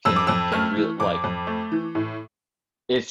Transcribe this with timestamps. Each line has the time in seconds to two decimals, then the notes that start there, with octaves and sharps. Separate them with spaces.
0.05 F2 E6
0.16 D6
0.27 F2 E6
0.52 A3 F6
0.77 E3
1.00 F2 D6
1.24 F2
1.47 A3
1.72 E3
1.95 A2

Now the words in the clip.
can can real like it's